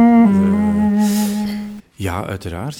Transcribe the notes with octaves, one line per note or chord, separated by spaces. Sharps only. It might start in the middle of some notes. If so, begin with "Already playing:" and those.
Already playing: A#3
G3
G#3